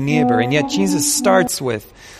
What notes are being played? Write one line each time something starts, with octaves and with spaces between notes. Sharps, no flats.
B3
C#4
D4
D4
B3